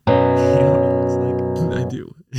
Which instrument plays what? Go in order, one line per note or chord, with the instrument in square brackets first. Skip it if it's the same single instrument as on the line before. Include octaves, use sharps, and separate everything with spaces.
[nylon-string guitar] F#2 B2 F#3